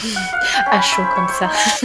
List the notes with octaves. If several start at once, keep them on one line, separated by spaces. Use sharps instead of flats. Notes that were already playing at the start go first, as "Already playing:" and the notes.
F#5
F5
G5
C#4
B5
E5
C5
C#5
C5
D#4
G#5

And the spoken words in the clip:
À chaud comme ça.